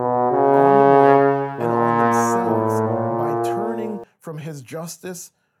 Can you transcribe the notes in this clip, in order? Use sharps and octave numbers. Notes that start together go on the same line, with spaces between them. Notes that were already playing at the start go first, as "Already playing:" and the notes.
Already playing: B2
C#3
A#2
A2
A#2